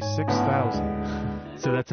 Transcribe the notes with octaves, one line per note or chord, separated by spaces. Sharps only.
G#2 C#5 G#5
A2 D3 B3
D2 G#3 D4
E4 G4 B4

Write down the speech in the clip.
6,000. So that's